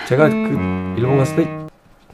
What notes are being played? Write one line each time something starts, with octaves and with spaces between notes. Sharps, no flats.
A3
F#2
D#3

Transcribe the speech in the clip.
제가 그 일본 갔을 때